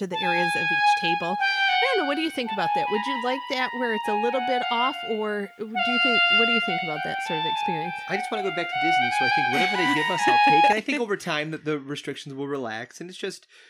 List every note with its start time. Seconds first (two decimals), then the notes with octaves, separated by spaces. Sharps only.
0.13 A5
0.23 G#5
1.39 G5
1.69 F#5
2.47 A5
2.57 G#5
2.86 B5
2.95 A#5
3.04 B5
3.16 A#5
3.31 A#5
3.37 B5
3.59 A#5
3.81 A#5
4.03 G#5
4.33 F#5
4.62 F5
5.75 F#5
5.79 F5
6.67 F#5
6.96 G5
7.26 A5
7.55 G#5
7.84 G5
8.13 F#5
8.33 F#5
8.43 F5
8.72 F#5
9.02 G5
9.11 G#5
9.20 G5
9.31 G#5
9.43 G5
9.52 F#5
9.75 B5
9.97 A#5
10.19 G#5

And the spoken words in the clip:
of the areas of each table. I don't know. What do you think about that? Would you like that where it's a little bit off or do you think, what do you think about that sort of experience? I just want to go back to Disney, so I think whatever they give us, I'll take. And I think over time that the restrictions will relax, and it's just